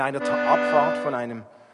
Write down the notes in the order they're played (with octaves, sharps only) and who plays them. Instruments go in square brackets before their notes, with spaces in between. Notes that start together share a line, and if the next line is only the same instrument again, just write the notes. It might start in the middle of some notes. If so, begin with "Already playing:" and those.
[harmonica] B3 D4